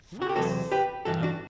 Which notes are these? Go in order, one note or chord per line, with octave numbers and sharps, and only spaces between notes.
F#4
G4
E2 C3 F#3 F#4 A4
G4 B4
G2 E3 F#4 A4
D4 F#4